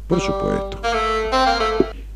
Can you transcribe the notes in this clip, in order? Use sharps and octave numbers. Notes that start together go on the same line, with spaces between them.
G3
A#3
A3
C4
A#3
A3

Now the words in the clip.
Por supuesto.